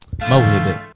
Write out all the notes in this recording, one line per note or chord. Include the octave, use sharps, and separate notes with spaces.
G#2 D3 E3 G3 A3 F4 F5 A5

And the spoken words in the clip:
موهبة